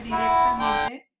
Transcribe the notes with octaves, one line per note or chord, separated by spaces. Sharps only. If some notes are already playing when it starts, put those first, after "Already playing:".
E4 F#4
D3 G5